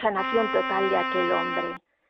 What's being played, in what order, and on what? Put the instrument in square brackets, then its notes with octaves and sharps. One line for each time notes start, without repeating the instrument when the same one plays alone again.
[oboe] C4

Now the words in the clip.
sanación total de aquel hombre.